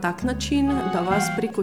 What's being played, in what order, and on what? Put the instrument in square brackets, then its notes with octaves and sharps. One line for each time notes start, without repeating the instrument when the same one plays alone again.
[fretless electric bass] D2 G#3
[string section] F3 F#4 F#5 [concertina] G#4
[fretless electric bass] E3 G3 A#3 [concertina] F5 G5